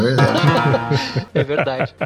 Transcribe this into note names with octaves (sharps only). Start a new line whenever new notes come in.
A#2
A2
F3
E3
A#2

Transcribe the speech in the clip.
verdade. É verdade.